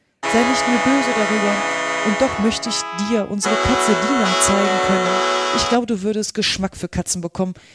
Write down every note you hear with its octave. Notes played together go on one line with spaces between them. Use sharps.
C#3 E3 G#3 C#4 E4
B3 D4
A3 C#4
B3 D4
G#4 B4
F#4 A4
E4 G#4
B2 F#3 A3 E4 G#4
E4 G#4
D4 F#4
E4 G#4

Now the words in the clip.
Sei nicht mehr böse darüber. Und doch möchte ich dir unsere Katze Dina zeigen können. Ich glaube, du würdest Geschmack für Katzen bekommen,